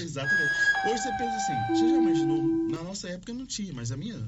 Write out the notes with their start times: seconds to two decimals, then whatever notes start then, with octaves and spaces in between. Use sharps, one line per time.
0.25 G#6
0.79 G5
1.68 E4